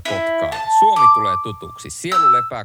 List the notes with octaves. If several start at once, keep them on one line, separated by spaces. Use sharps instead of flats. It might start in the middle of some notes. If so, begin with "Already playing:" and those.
E4
A5
D6
E6